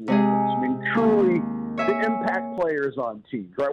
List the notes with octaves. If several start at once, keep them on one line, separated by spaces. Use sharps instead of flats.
C3 G#3 G#4
D#2 A#3
C#5 E5 G#5